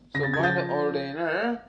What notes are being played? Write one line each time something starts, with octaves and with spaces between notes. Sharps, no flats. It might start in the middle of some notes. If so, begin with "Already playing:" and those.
C#3 A#6
A6
G#6
F3 G6 A6